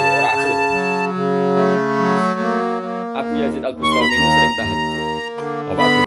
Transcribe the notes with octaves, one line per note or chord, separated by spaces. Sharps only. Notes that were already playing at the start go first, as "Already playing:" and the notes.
Already playing: C#3 A5
C#3
F#3
C#3
A3
F#3
A#3
A#3
D#2
D#2
C#6
C6
B5
D#2 A#5
D#2
A#3
D3
B3 B5